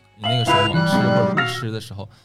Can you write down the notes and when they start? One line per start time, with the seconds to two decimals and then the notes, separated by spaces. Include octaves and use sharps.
0.24 E5 F5 F#7
0.47 C#2 E4 B4 F5 B5 F7
0.74 E3 G3 F#6
0.92 G1 G#2 F#3 G#3
1.37 F#4 F5 E6 F6 A#6